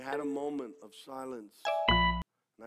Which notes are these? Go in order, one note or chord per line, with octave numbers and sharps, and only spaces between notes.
A4
D5 E5 G#5
A#1 F3 B5